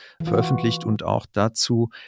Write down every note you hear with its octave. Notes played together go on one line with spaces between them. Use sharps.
E3
F4
F#4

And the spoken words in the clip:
veröffentlicht und auch dazu